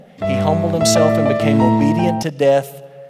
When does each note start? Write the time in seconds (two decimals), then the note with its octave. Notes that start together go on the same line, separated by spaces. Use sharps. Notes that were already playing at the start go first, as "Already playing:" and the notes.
0.22 G2 E5
0.80 A2 E5
0.95 D5
1.10 E5
1.26 D5
1.40 A2 E5
1.60 A#5
1.79 A#5
1.99 G5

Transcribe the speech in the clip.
he humbled himself and became obedient to death,